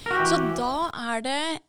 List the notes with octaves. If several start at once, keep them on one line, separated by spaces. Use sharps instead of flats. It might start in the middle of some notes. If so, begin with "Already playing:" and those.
E3 F#4 G4 A#4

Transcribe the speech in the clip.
så da er det